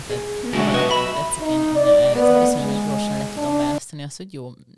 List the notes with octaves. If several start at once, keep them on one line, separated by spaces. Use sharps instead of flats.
G#4
F#3 G#3 D4 E4 F#4 G4
F#3 B3 B4 D#5
E5 B5
D#4
D5
B3
G#3
D4